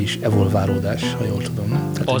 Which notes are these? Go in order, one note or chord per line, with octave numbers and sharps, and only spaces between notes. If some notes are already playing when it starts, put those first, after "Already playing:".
Already playing: A#2 F3
E2 B2 A#3
B3
E2 B2 B3
G2 D3 F3